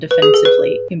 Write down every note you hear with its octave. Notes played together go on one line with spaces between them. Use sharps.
B4
G#4
A4
B4